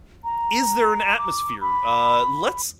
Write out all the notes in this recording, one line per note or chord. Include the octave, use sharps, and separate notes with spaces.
A#5
D6
B5